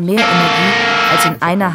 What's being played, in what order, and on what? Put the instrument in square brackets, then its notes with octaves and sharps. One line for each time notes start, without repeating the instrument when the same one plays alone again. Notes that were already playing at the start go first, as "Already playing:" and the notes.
[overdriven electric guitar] A#3 A4